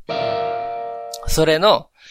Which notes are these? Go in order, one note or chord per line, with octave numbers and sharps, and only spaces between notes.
A#4 D5 E5 F5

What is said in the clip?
うん。それの、